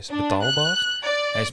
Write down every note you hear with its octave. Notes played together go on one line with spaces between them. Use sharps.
D4
F#6
D5